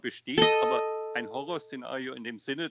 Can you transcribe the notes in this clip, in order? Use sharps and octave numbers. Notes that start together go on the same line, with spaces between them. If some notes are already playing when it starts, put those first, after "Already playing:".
A4 D#5